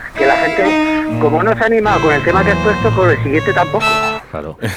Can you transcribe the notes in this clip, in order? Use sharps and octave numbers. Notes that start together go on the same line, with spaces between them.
E4 F5
D#4
A#2
A1 G2 C#3 E4 C5
E2 E3 F#3 A#3 C5
A1 A#2
D3 C#5
A3 E5 E6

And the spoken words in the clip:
Que la gente, como no se ha animado con el tema que has puesto, con el siguiente tampoco. Claro.